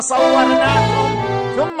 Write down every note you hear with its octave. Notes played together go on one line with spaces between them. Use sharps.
C4 E4 D5
A#1 G#4 A4
B2 G4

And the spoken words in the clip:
صورناكم ثم